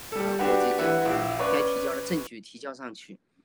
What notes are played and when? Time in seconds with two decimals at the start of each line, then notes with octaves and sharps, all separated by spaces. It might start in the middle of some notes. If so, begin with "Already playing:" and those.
0.12 G3 A4
0.39 D4 F#4 G4 B4 F#5
0.78 E3 B4 E5 F#5
1.02 A#1 E4
1.39 C#4 B4 C#5 D5